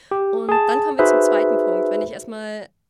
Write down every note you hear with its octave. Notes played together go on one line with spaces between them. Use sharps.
G4
G#4 A5
D#4 F#4 G#4 B4 C5 E5